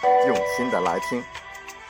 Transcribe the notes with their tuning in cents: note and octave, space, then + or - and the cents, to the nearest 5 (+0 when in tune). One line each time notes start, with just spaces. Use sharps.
B4 +0 D5 -5 F#5 +30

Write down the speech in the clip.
用心的来听。”